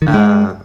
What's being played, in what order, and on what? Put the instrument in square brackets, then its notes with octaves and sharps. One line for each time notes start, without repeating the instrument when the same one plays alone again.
[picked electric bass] D#3
D3
G#3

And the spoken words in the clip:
Eh,